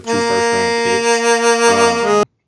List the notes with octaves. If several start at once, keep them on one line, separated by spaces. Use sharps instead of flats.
A#3
G#3